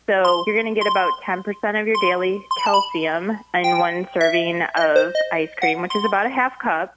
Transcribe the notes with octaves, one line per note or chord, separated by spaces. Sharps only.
C6
C6
C6
C6
B5
A5
B5
G5
E5
D#5
C5
D#5
F#5
C6